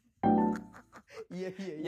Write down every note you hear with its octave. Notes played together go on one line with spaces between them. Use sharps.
A1 A2 F#3 B3 D4 G5
A5